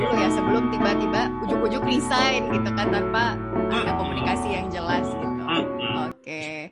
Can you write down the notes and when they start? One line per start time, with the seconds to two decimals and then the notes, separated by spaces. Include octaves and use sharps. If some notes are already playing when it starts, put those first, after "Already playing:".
Already playing: B2
0.13 A3 D#4
0.47 B2
0.80 A3 D#4
1.15 B2
1.48 A3 C#4
1.82 B2
2.16 A3 C#4
2.50 A2
2.84 F#3 A3
3.18 A2
3.53 F#3 A3
3.86 E2
4.20 B2 A3 C#4
4.54 E2
4.88 B2 A3 C#4
5.22 B2
5.56 G#3 C#4
5.90 B2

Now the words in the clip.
dulu ya sebelum tiba-tiba ujuk-ujuk resign gitu kan tanpa ada komunikasi yang jelas gitu. Oke, okay.